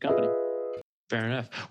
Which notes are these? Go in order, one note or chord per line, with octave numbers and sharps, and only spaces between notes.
F4 G#4 B4 D#5 E5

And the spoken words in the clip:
company. Fair enough.